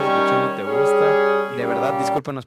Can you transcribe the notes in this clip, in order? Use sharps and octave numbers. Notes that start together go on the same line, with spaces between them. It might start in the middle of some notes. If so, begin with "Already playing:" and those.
Already playing: D#3 G3 C#4
G3 C#4 G#4
A#2 G3 C#4 G4